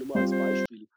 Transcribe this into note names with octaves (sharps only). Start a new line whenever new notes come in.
G3 C4 F4 C5
C5